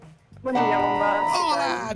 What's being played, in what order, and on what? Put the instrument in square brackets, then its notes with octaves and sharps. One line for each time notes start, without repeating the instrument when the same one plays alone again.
[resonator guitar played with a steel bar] B2 D4 F#5 [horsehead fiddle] A#5 B5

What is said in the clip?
Buen día, bomba. ¿Qué Hola?